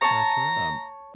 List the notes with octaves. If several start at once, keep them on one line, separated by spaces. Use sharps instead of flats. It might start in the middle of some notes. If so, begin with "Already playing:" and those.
C#5 A5 A#5